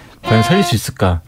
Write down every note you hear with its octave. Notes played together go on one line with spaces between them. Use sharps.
F4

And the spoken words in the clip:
과연 살릴 수 있을까?